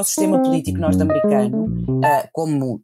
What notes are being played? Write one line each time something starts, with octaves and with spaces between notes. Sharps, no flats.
D#4
C4
F#2
F#2
D#5
G#3
A3
A#1
C3
A5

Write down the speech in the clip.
o sistema político norte-americano, como